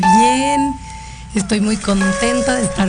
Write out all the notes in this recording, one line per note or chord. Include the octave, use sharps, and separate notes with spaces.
A5
C#5